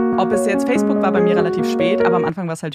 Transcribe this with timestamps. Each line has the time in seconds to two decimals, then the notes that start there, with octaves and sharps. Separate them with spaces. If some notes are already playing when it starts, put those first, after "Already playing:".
Already playing: A#3 F#4
0.13 A#3
0.33 C#5
0.54 C#4
0.75 G#3
0.96 D#5
1.17 G#4
1.38 F#4
1.59 A#3
1.80 C#5
2.00 A#4